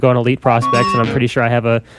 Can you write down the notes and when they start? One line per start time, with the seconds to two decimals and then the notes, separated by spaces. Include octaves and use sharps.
0.45 G5
0.62 C3 C#6
0.73 G3 A#5 E7
1.04 G#2 C#3 A#3